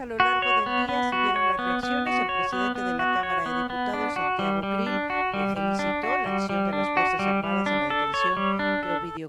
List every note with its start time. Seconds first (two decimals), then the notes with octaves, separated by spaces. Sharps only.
0.20 F#4
0.42 C#5
0.66 B3
0.89 B3
1.12 F#4
1.36 C#5
1.59 B3
1.83 B3
2.07 F#4
2.29 C#5
2.53 B3
2.75 B3
2.99 F#4
3.23 C#5
3.46 B3
3.70 B3
3.93 D4
4.16 F#4
4.39 G3
4.63 G3
4.86 D4
5.10 F#4
5.34 G3
5.56 G3
5.79 D4
6.03 F#4
6.26 G3
6.49 G3
6.73 D4
6.97 F#4
7.19 G3
7.44 G3
7.66 D4
7.90 A4
8.14 C#5
8.37 G3
8.59 D4
8.83 A4